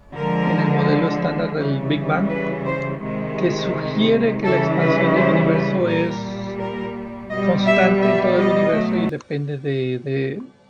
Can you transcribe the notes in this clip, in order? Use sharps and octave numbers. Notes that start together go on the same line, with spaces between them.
D3 F3 G#3 A#4
C#3 E3 G3
B4
C5
C3 D#3 G#3
C#3 E3 G3 A4
B4
C5
B4
A#2 G3 A#4
A#4
B2 G3 D#5
E5
E5
D#5
B2 F#3 A3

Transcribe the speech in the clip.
en el modelo estándar del Big Bang que sugiere que la expansión del universo es constante en todo el universo y depende de,